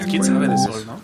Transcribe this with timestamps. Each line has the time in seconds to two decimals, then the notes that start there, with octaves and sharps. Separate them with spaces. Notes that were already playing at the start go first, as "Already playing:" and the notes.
Already playing: F3 G3
0.20 C4
0.47 C3 G5